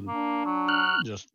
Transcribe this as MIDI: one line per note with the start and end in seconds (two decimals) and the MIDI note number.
0.07 0.43 58
0.07 0.83 62
0.45 0.96 54
0.69 1.02 89
0.69 1.02 90